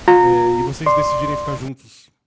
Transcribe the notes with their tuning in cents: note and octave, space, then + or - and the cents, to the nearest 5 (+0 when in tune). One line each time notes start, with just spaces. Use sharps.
F4 +35 A#5 -20
D5 +15 C6 +0